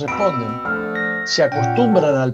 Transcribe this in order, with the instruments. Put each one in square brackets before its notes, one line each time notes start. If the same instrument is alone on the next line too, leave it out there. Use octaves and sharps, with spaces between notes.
[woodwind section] B2 B3 C4 [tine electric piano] B5 [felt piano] E6 D7
[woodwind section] D3 F3 A3 [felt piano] F6
[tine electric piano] A#6
[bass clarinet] A#2 [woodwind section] C#4 [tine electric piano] F#5 G5
[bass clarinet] A4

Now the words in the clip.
responden. Se acostumbran al